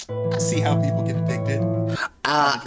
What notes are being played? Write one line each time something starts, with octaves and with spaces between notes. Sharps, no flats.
A2 B4
E3
E3
A2
E3
E3
E3
E3
A2 C#5
A2
F3
A2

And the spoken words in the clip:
I see how people get addicted. Uh.